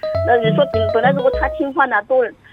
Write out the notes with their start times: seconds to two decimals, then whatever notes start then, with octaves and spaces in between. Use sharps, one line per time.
0.03 D#5
0.15 F#2 E5
0.44 D#3 F#3
0.74 F#2 E5
0.89 D#5
1.04 D#3 F#3 C#5
1.19 B4
1.34 B1 D#5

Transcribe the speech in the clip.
那你说本本来如果他听话呢，都